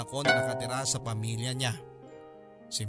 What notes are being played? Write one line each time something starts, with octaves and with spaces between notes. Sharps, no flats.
C3 F#5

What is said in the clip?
ako na nakatira sa pamilya niya. Si